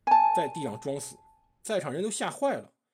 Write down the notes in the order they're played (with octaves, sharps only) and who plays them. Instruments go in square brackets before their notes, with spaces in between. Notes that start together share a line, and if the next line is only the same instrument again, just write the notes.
[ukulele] G#5 A5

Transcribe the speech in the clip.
在地上装死。在场人都吓坏了，